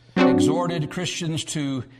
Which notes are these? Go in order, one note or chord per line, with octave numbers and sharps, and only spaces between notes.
F#3 C4 D4 F#4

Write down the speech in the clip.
exhorted Christians to